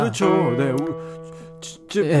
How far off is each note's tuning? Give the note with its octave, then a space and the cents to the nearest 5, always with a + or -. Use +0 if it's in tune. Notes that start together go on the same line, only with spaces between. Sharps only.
E3 -25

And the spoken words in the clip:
그렇죠. 네. 집, 네.